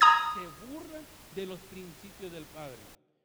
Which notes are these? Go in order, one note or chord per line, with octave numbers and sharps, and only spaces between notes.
A#5 D#6 G#6